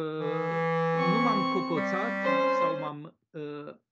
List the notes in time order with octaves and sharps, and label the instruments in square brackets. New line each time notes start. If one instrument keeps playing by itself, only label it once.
[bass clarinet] E3
[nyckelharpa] C4 C#6
[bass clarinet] G3
[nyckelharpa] C#4 C5